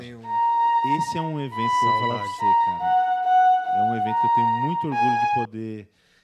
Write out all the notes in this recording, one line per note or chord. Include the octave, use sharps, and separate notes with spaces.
A#5
B5
A#5
F#5
F#5
F#5
A#5
G#5